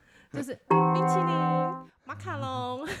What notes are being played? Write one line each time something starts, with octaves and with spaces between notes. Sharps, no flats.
E3 C4 D#4 G4 C5 F#5 A#5